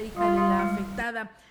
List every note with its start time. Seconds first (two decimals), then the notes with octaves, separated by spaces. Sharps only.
0.17 G3 F4
0.37 G3
0.59 G#3